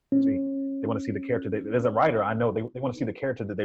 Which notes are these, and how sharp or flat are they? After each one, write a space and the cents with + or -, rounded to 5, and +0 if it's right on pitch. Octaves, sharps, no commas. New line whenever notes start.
C#4 -25